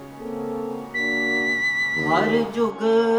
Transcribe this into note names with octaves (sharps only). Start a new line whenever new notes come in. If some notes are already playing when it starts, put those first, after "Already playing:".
A#3 C4 A4
A#3 D4 F#4 B6
D#2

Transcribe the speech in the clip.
ਹਰ ਜੁਗ